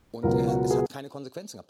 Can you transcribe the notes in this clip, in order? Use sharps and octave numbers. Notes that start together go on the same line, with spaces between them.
C#2 B2 F#3 B3 A#4
F#4
B3 G#4